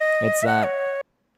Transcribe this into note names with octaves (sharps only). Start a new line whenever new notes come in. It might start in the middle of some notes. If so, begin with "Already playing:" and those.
Already playing: D#5
E5
F#5
C#5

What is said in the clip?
it's that,